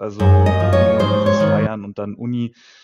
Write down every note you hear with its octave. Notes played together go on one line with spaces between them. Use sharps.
F#2
D#5
F3
C#5
G#2 C5
C#5
D#3